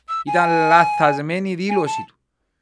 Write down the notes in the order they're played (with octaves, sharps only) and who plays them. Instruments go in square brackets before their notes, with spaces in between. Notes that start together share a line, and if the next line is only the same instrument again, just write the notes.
[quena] E6
G#5
G#5
A5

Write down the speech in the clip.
Ήταν λαθασμένη η δήλωση του.